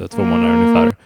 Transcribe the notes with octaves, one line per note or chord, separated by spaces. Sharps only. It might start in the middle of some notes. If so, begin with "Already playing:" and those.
A#3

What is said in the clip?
eh, två månader ungefär.